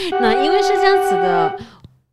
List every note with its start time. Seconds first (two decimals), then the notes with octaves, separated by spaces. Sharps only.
0.12 G4 F#5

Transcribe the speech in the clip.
那因为是这样子的。